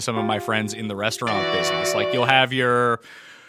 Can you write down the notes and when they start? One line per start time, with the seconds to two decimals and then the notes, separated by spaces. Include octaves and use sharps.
0.17 F4 G4
1.28 E3 F#4 D5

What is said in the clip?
some of my friends in the restaurant business, like you'll have your